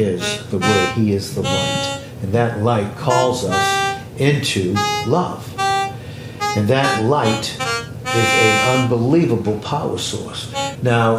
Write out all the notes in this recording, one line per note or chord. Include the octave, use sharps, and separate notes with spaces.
G#3
C4
C#4
F4
G4
G#4
G4
G#4
G4
C#4
C4
A#3
C4
C#4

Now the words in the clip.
is the Word, He is the light. And that light calls us into love. And that light is an unbelievable power source. Now,